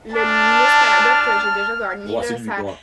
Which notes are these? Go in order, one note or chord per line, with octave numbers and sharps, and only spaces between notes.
D4 A5 F6